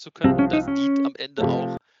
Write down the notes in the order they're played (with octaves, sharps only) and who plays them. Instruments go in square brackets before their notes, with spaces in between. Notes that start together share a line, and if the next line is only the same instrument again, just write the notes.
[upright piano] C2 C3 F3 [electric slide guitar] C4
[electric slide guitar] C#4
D#4
C#4
[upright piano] C3 F3 A3